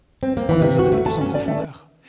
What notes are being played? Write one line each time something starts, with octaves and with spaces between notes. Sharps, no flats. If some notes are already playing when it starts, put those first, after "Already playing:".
C4
A#3
E3
C3
F#4
A3
A5
C#4
D5
A3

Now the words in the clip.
On a besoin d'aller plus en profondeur.